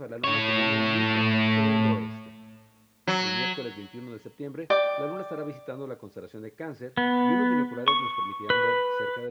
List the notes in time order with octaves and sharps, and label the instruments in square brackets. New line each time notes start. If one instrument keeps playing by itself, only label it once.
[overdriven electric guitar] A2 C#5
[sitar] F#3
[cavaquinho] D5 G5 D6
[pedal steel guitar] B3
C#6
B4